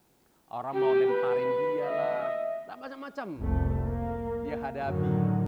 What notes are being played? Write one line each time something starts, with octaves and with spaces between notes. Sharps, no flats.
G4 G5
B4
D#5 E5
F1 C2 A3
A#3
F#2 A2 D3 D#3 F#3